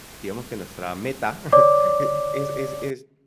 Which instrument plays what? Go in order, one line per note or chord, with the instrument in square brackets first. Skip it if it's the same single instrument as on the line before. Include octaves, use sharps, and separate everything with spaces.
[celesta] C#5 D5 D6